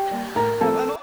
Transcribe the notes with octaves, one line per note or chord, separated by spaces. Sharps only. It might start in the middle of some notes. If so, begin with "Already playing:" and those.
Already playing: G4 G5
G3 A#3
A2 A#4 A#5
F3 A3 C4 A4 A5